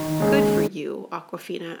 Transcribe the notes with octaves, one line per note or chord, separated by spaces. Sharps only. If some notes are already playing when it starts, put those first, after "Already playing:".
Already playing: D#3
G#3 C#4 G#4